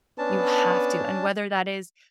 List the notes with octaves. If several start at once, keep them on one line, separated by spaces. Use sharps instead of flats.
B3 C#4 D4 A5